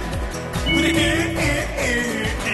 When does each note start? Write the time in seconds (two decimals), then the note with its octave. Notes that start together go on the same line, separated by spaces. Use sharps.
0.66 D2 F3 C#4 E4 C#7 F#7
0.94 D2 G#2
1.13 B1 F#2
1.43 A#1 C3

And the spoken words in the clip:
不敵